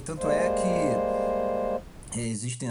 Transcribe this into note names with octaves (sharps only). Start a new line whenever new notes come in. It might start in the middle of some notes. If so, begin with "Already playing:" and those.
G3 G#3 A#3 C5